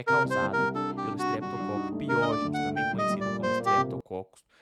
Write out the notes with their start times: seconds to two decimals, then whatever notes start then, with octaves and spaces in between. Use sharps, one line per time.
0.07 C3 A#4
0.24 C2
0.30 C5
0.42 C2
0.53 A#4
0.58 C2
0.74 D4 A4
0.92 D4
0.97 G4
1.09 D4
1.19 F#4
1.25 D4
1.41 G2 F#4
1.59 G2
1.76 D#4
1.92 A3
2.09 D3 A#4
2.22 D2 D#5
2.31 D5
2.42 D2
2.54 F#5
2.59 A3
2.75 A#2 G5
2.93 G3
2.98 D#5
3.10 G3
3.21 D5
3.26 A#2
3.43 A#3 C5
3.60 A#3
3.66 G4
3.76 C3